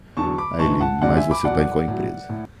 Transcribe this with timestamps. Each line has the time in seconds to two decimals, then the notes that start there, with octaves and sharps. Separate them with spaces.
0.17 E2 D3 F#3 A5 C#6
0.38 B5 D6
0.59 G#2 E3 G#3 A5 C#6
0.80 F#5 A5
1.02 F#2 C#3 G#3 D5 F#5
1.16 E5 G#5
1.31 B5 D6
1.45 E2 B2 F#3 D5 F#5
1.88 A2 F#3
2.29 A2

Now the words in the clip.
Aí ele, mas você tá em qual empresa?